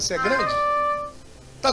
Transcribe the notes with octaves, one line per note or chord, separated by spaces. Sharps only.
C4
F4
C5
D#5
D5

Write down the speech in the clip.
se é grande? Está